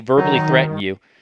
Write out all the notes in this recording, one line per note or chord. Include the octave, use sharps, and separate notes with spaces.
D#3 F#3 D#4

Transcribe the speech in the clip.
verbally threatened you,